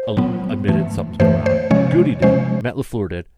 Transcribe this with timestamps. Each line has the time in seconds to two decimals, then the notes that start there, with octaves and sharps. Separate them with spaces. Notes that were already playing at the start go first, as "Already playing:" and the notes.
Already playing: C5
0.17 A#2 F#3 B3
0.68 G2 E3 A3
1.20 G2 E3 A3 C5
1.46 C5
1.71 C3 F3 G#3 C#4 C#5
2.22 C3 F3 G#3 C#4 C5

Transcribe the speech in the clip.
admitted something's going on. Goody did. Matt LaFleur did.